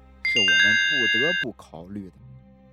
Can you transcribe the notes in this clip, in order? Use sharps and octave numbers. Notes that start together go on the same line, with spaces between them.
C7
F7
G6
G#6